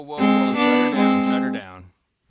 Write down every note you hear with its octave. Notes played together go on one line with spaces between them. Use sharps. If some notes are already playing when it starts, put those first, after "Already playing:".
G#3 C4
B3 D4
G#3 C4